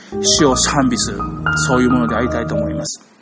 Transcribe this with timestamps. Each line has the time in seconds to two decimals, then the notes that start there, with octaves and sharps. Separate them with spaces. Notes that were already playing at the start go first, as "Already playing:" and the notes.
0.12 G#2 G4
0.25 D#5
0.31 A#1
0.39 D6
0.48 A#1 D#6
0.66 D#3
0.84 G#2
1.02 A#1
1.19 D#3 D#6
1.37 D#2
1.46 F6
1.55 D#3
1.73 D#2 D#6
1.90 D#3 D#6
2.08 D#2 D6
2.26 D#3 D#5
2.45 D#2
2.53 D5
2.62 D#3